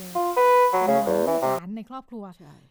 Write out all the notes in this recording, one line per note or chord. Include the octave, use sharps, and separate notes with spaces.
F4
B4
F#3
C#3
E2
E3
C3